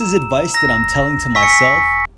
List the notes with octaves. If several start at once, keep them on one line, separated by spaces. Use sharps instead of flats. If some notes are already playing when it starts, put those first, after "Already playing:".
Already playing: A#5 E6 E7
A#5 E6 A#6
G#5 C#6 E6 B6
C#7
B6